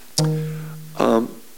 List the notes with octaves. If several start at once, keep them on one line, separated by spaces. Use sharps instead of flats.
D#3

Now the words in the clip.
Um,